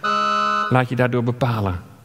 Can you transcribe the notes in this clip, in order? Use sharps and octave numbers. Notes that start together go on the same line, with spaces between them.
G#3 D#6 E6 F#6